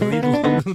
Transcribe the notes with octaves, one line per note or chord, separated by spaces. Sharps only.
G#3
A#3
B3
D4
D3 B3 D#4